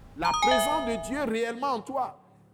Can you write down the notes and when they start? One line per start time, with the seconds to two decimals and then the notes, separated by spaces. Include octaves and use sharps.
0.25 A#5
0.34 D#6
0.42 G#5
0.51 E5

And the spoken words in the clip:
la présence de Dieu réellement en toi.